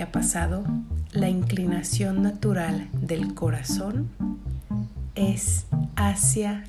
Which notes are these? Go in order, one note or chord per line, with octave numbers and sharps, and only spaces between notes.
F3 A#3 D4
D#2
D#3 A#3
D#2
D#3 A#3
A#2
G3 D4
A#2
G3 D4
C3
G3 D4
C3
G3 D4
A#2
G3 A#3 D4
A#2
G3 A#3 D4
C2
A#2 G#3
C2
A#2 G#3
F2
C3 D#3 A#3
F2
C3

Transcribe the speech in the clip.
ha pasado, la inclinación natural del corazón es hacia